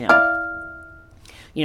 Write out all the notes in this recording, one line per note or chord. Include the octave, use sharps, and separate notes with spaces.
E4 D5 F5 F6